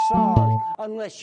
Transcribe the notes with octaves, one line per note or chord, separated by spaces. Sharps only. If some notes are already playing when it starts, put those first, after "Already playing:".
Already playing: A5
F#3 A3
A2